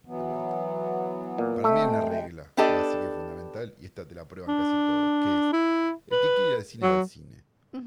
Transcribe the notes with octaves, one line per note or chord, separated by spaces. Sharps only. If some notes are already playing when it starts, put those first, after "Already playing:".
E3 F#3 B3
A#2
C3 G#3 A3 E5 G5
B3 D4 G4 A4 D5 D#5
D4
E4
B4
F#3